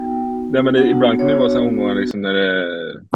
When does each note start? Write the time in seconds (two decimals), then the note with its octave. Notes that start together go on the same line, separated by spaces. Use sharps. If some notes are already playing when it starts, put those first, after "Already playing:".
Already playing: B3 D#4 F#4 G5
0.77 B3 D4 F#4 F#5
1.19 C#5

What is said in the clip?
Nej, men det, ibland kan det vara så här omgångar liksom när det,